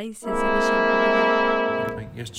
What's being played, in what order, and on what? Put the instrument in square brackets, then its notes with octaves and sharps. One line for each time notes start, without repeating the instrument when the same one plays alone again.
[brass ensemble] G#3 A#3 C4 E4